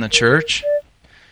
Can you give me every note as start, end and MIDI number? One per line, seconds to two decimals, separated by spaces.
0.11 0.44 70
0.63 0.76 74